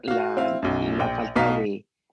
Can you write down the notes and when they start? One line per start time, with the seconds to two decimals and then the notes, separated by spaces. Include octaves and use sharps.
0.08 F#4 F5
0.37 C4 E4 F5
0.62 B1 F#2
0.99 A#1 G5
1.36 B1 B2 F5 A#5 B6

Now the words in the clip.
la, la falta de,